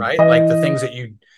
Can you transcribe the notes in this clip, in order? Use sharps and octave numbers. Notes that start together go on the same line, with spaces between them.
E3 D#5